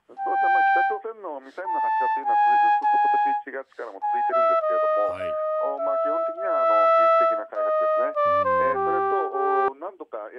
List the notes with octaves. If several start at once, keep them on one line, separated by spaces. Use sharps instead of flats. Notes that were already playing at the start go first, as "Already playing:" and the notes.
G5
A5
G#5
G#5
G#5
E5
D#5
D#5
E5
E5
D#5
D5
C5
G4
G4